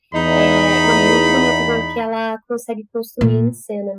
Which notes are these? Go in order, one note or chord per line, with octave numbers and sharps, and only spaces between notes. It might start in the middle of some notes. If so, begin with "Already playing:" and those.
E2 D#4 B5
A#2